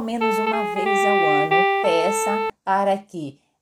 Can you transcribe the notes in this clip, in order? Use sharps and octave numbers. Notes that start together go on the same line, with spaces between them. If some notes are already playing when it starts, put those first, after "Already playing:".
A4
A4
G#4
G#4
G4
G4
A4